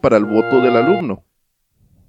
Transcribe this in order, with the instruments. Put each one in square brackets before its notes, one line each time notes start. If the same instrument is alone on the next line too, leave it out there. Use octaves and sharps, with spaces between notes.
[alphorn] A#2 [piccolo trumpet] F5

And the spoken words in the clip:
para el voto del alumno.